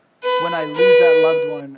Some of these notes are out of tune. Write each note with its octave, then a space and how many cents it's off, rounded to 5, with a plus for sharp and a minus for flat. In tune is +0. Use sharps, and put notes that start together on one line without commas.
B4 +20
B4 -20